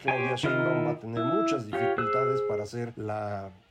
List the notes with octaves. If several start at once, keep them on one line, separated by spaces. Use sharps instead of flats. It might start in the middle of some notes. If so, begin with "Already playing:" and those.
G4 C5 C#5 G5 G#5
D#3 E4 F4 D#5 F6
E4
F4 G4 C#5
G#4 C5 E6 F#6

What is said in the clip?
Claudia Sheinbaum va a tener muchas dificultades para ser la